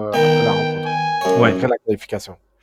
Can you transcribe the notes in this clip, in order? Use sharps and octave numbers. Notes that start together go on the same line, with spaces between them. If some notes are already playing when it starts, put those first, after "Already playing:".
D#3 B3 G5
G#5
F#2 C#5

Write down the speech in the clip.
après la rencontre, ouais. après la qualification.